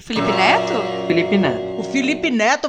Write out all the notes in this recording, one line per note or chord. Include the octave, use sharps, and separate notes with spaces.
F#2 A#2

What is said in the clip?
Felipe Neto? Felipe Neto. O Felipe Neto